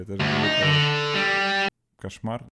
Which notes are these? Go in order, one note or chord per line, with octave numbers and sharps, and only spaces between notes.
D2
D#4
D3
G3